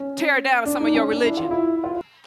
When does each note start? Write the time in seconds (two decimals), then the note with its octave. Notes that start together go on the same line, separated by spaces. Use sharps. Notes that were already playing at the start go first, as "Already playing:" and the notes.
Already playing: C#4
0.66 D4
0.80 D#4
0.95 C#4
1.10 D4
1.24 E4
1.37 F4
1.51 E4
1.84 F4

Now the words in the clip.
tear down some of your religion.